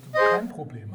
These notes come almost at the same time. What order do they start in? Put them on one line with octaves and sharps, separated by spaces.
D#5 C5 G#4